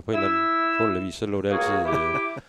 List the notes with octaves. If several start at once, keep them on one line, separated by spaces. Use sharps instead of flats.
E4 E6
C#2 A#3 F#4 G#4 G#5 C#6
E4 G4 D6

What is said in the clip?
på en eller anden forunderlig vis, så lå det altid øh,